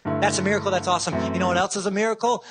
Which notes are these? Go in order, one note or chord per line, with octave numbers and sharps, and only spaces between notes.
G2 D3 A3 E4
F#2 E3 A3 C4 E4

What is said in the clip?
That's a miracle. That's awesome. You know what else is a miracle?